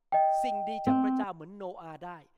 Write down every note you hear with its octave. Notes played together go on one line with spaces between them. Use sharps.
D#5 G5
C4